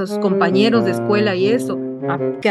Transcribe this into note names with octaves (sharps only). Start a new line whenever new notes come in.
G#3
G3
C3
A#2
C3
C#3
C3